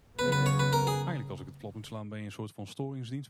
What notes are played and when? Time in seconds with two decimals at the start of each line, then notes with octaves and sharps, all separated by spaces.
0.19 C#3 F#3 B3 B4
0.32 B4
0.46 C#5
0.59 B4
0.73 A#4
0.87 G#4